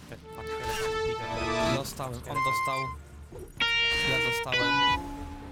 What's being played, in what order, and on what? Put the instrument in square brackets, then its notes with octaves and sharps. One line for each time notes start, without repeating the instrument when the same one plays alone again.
[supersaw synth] A4
A#2 E4 E5 A5 D6 D#6
[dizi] C6
[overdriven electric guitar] A#4
B4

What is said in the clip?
I dostałem, on dostał, ja dostałem.